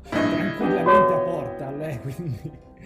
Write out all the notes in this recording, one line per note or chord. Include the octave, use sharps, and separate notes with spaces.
A#1 G2 E4 D#5
B3 D4 G4
F#4 C#5 D6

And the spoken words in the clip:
tranquillamente a Portal, eh, quindi